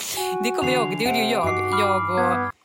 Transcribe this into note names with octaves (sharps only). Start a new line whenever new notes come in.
F#4 G#5
D3 E3 C7 F7
C3 F#5 D7
G2 D#4 F#4 D6 C7
B5 D6 F6
B3 G#6